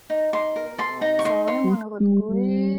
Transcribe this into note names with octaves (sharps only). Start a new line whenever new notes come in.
D#4
D#4 C6
A#4
A4 C6
D#4 A#5
C#6
D#4 C6
C#5 C6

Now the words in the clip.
Oh Soalnya menurut gue